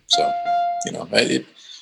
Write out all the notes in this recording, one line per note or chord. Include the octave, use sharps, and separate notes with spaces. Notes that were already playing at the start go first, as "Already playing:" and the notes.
F5
F5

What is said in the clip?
So, you know, it,